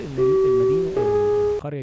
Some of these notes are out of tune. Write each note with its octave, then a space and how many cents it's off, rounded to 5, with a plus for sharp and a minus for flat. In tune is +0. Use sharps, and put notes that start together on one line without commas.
G4 -40
G#4 +0